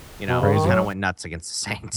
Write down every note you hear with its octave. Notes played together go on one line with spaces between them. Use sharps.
B2
C#3
D#3
F#3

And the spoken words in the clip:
you know Crazy. he kind of went nuts against the Saints.